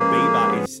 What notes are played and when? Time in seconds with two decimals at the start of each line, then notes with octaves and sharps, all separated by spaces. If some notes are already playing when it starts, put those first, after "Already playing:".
Already playing: F3 G#3 A#3 C#4 G#4 B4
0.50 B3